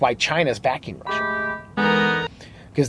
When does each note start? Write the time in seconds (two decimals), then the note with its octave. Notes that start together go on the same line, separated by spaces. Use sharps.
1.07 G#3 A3 G4 B5
1.77 D3 E3 G#3 B3 D#4 A#4 A#5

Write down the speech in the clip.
why China's backing Russia. Because